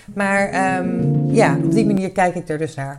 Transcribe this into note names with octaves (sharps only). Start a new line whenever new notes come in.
G#3
G#3
G#3
C4
F3
A#3
D3
F3
C#4
E3
E4
C#4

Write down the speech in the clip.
Maar um, ja, op die manier kijk ik er dus naar.